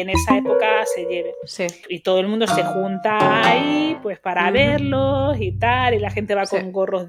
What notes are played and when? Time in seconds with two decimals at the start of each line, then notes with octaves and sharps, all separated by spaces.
0.14 E2 B5 D#7
0.30 C4
0.45 A#4 B4 C#5
2.48 D#3 F#3 F5 D6 D#6
3.20 G#1 D3 F#3 G4 C#5
3.43 E3 F3 A4 C5 D5 G5
4.57 B1 G2